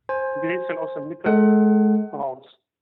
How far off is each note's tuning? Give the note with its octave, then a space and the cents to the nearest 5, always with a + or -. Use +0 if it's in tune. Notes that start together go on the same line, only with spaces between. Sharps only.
C5 +15 G#5 +0
G#3 +35 A4 +20 F#5 +25